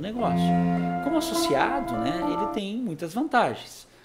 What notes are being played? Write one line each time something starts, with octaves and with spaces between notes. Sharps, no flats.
F2 F3 F5
F5
F5
E4
E4
F5
D5
D4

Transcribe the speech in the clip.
negócio. Como associado, né, ele tem muitas vantagens.